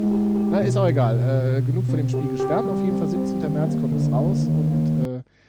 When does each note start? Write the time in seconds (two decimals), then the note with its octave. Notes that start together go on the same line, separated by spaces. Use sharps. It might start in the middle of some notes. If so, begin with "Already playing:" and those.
Already playing: G#3 E4
0.11 G4
0.36 G4
0.62 B2
0.87 B2
1.13 B2
1.38 C#3
1.64 C#3
1.89 C4
2.14 G4
2.40 G4
2.65 G3
2.90 C4
3.16 C4
3.41 D#3
3.66 A#3
3.92 D3
4.17 A#3
4.42 D#3
4.67 A#3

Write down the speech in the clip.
Na, ist auch egal. Äh, genug von dem Spiel geschwärmt. Auf jeden Fall 17. März kommt's raus und äh,